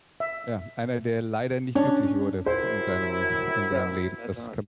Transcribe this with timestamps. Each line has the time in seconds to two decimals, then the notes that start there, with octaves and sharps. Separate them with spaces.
0.20 E5
1.75 C#4 D4
2.46 F#2 C3 E4 C5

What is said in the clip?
Ja, einer, der leider nicht glücklich wurde in seinem, in seinem ja, Leben, das kann